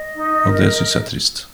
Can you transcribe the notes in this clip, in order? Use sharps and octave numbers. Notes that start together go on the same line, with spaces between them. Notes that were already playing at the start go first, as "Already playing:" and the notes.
Already playing: D#5
D#4
A#4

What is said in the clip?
Og det syns jeg er trist.